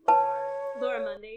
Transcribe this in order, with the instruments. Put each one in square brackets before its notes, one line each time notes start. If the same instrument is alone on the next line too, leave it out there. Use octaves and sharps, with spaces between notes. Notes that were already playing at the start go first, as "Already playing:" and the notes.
[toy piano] B4 A5 [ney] C#5